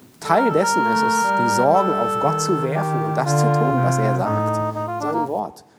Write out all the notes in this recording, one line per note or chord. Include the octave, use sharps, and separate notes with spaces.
G3 A4
A#4
A4
A#4
A3
G3
A4
D#3
G4
D3 F4
C3
A2 D#4
D#4
F4
D4
A#3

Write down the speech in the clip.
Teil dessen ist es, die Sorgen auf Gott zu werfen und das zu tun, was er sagt, seinem Wort.